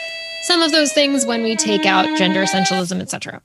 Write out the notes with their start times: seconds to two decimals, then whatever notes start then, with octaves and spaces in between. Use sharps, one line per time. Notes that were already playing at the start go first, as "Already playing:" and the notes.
Already playing: E5
0.72 D#5
1.01 C#5
1.29 E4
1.57 D#4
2.43 G4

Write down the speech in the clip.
some of those things when we take out gender essentialism, etc.